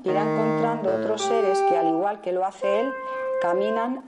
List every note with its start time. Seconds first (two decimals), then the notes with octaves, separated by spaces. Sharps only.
0.08 D#3 A3
0.87 A2
1.20 G4 G5
2.61 C5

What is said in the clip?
irá encontrando otros seres que, al igual que lo hace él, caminan